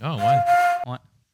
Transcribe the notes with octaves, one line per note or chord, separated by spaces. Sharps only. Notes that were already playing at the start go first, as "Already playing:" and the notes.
F5
F5